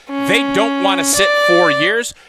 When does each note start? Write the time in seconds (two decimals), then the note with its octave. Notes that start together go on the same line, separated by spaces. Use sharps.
0.11 C#4
1.15 D5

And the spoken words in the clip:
they don't want to sit four years.